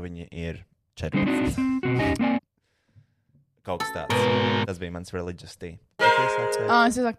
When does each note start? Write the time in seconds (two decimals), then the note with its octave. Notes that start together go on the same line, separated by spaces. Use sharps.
1.13 D3 G3 C#4 D#4 C5
1.26 C4 D4 D#4 F#4
1.58 C4
1.83 B2 C4 F#4
1.99 C#4 D#4 G4 D#5 G#5
2.19 A#3 C4 D5 G#5
3.80 A4
4.10 G#2 B2 A#4
5.99 G#3 A#4 C5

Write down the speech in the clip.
viņi ir 14. kaut kas tāds. Tas bija mans reliģiskais tī. Ko tu iesāki teikt? Ah, es iesāku